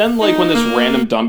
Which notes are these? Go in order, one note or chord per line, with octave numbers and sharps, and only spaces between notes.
D#4
A#3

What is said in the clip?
then like when this random dumb